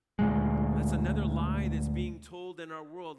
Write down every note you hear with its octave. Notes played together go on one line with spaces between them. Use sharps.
D2 A#2 G#3